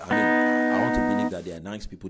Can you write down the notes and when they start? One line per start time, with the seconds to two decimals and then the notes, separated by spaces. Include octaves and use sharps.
0.11 B3 D#4